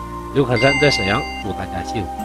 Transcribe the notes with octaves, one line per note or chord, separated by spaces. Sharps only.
C7
F7
C7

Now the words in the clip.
刘可山在沈阳，祝大家幸福